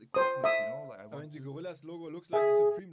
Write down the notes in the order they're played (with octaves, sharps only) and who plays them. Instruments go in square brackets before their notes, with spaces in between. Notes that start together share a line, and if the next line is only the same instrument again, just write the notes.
[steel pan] C5 D#6
E5 D#6
[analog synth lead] G#4 [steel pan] E5